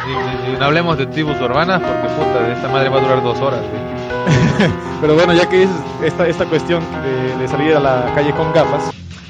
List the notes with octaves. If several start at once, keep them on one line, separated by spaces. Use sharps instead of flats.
B2 G4
B2
B2
B2
B2
B2
B2 F4
B2
B2
F4
B2 D#4
B2 D#4
B2 G4
B2 F4
B2
G4
B2
B2 G#4
B2
B2
B2
B2
B2
B2 B4
B2
B2
F3
C3
C3
F3 G#4
F3
C3
C3
F3
F3
C3
C3
F3
D#3
C3
C3
D#3 G4
D#3
C3
C3 G#4
D#3
B4
D#3
C3 G#4